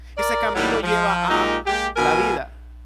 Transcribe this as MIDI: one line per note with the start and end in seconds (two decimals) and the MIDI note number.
0.18 0.50 70
0.18 0.50 74
0.54 0.77 45
0.54 0.77 51
0.54 0.77 54
0.54 0.77 55
0.83 1.27 53
1.29 1.57 46
1.29 1.57 56
1.29 1.57 63
1.29 1.57 67
1.29 1.57 70
1.67 1.88 56
1.67 1.88 58
1.67 1.88 67
1.96 2.34 47
1.96 2.34 53
1.96 2.34 70
1.96 2.34 80